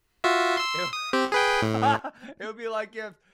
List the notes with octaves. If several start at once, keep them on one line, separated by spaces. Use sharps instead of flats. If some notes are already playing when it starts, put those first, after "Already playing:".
F4 F#4 E5
C6 E6
D#6
C4 G4
G#4 B4 G5
A2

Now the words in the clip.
It, it would be like if